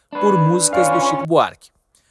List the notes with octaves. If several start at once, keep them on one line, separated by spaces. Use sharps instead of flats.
D4 B4
C#4 F4 D5 F5 C#6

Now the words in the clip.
por músicas do Chico Buarque.